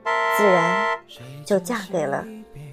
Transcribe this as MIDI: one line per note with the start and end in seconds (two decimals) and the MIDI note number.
0.06 0.93 70
0.06 0.93 76
0.06 0.93 81
0.06 0.93 84